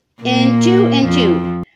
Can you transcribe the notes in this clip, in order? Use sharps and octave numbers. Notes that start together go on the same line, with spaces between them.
A#2 A#3
F2 F3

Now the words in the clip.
into, into